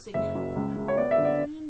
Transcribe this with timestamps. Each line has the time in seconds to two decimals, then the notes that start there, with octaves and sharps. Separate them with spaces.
0.14 F#1 E5
0.35 F#2
0.56 C#2
0.76 C#3
0.88 C#5
0.97 B3 D5
1.11 E5
1.18 D3
1.25 D5